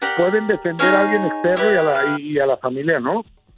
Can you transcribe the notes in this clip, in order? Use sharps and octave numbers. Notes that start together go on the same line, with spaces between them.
G4 A#4 D5 F#5
D#4 G#4 C#5 F5
E4 G4 B4 E5
F5